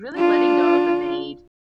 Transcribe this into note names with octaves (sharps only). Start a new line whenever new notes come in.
D4 F4